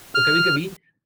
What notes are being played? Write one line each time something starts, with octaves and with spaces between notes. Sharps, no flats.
F6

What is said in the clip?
تو کبھی کبھی